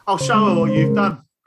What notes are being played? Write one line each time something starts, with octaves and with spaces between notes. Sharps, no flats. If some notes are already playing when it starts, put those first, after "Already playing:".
C#3 C5
G#3
C4
C#3
C5
C#3 A#4
G#3